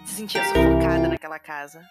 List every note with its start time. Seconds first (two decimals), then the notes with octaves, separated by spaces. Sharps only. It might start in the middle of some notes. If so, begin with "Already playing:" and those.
0.35 G4 A#4 F5
0.55 C2 E3 A#4
0.95 F4 G5